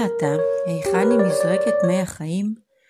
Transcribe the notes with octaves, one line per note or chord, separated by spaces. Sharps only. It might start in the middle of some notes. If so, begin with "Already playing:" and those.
Already playing: A#4
C#5
C#5
G4
A#4
B4
C#5
D5
C#5
D5
D5
D5
C#5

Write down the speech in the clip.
אתה היכן היא מזרקת מי החיים?